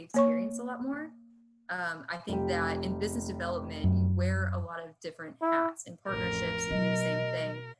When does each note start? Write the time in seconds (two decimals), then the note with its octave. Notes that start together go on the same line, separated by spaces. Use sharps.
0.14 A#3 C#5 C#6
2.29 F1 G4
3.84 F#2
5.42 E4
6.09 A1 F2 A#4
6.71 B2 F#3 D#5